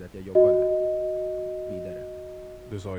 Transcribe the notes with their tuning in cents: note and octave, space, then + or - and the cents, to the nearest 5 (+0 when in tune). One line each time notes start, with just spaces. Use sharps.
F#4 +0 D#5 +0